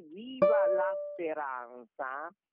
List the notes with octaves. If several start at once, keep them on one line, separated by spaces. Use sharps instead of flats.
D5